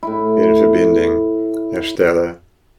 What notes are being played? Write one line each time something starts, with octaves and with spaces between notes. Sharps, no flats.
A2 E4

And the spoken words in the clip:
weer een verbinding herstellen,